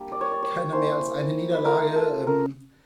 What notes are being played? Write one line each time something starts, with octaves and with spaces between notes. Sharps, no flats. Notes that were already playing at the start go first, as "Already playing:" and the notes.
Already playing: G3 A#3 D4
D5
C#5
D5
C#5
A#3 C#4 E4 C5
B4
A3 D4 F4 A#4
A4
A#4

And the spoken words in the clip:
keiner mehr als eine Niederlage, ähm,